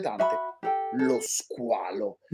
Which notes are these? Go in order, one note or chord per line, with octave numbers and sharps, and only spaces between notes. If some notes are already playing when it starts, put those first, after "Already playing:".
F#4 E5 G#5 B5
G4 A4 G5
A4